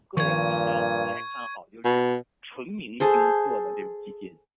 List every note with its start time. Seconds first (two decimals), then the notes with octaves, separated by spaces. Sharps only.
0.17 G2 A#2 D#3 F3 C#6 G#6
1.85 B2
3.00 G#4 A4 C5